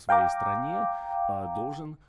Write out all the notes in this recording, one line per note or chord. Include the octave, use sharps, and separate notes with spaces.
F5 G5 A#5 D6